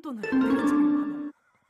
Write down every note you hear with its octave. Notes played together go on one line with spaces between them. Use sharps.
A4
C4
A#3
C#4
D4